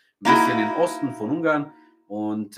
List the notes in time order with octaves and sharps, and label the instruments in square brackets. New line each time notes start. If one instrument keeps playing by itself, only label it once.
[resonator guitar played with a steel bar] A#3 D#4 E4 F#4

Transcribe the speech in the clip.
ein bisschen in den Osten von Ungarn. Und